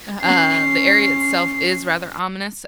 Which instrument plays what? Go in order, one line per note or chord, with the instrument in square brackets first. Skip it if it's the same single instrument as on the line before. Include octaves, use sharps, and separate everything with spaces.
[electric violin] C#4 C7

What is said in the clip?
Uh, the area itself is rather ominous.